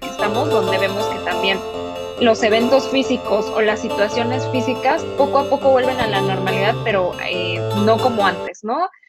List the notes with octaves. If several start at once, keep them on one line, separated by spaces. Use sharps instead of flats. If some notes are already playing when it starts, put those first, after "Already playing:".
C4 F4
D4 G4
A2
G4 C5
A2
F4 A4
F4
A3 D4 G4
D5
C4 C5
F4 A4
F2
A3 C4 F4
C4
F2
C4
G2
G2
G4
A3 C4 F4
C4
F2
A3
C4
F2
C4 D4
A2
A2
A3
C4
G2
G3
C4
G2
F3 D4
C4
D4
C2
D4 G4
C2
A3 G4 C5
D2
D2
C4
A2
A2
A4
C4 G4 C5
G2 F4 A4
G2 D4 G4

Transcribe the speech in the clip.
que estamos, donde vemos que también los eventos físicos o las situaciones físicas poco a poco vuelven a la normalidad, pero no como antes, ¿no?